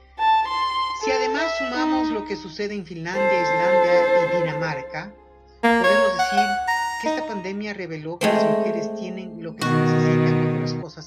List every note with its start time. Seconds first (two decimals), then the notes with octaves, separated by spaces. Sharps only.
0.19 A5
0.48 C6
1.02 A4
1.38 E5
1.77 D#4
3.15 A4 C5
5.64 A#3
5.84 C#5
6.19 F#5
6.37 F#5
6.68 A#5
7.06 D#4
8.21 G#3 A3 C4
9.61 B2 D#3 F#4